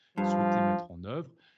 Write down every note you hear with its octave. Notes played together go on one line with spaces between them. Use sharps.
G2 F3